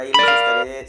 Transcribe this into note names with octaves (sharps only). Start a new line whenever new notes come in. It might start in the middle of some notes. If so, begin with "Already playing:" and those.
A#4 D5 F5 B5